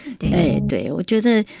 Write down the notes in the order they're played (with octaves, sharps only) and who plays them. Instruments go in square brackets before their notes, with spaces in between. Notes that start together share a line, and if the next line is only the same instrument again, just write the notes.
[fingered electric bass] C#2 C#3 G#3
G#3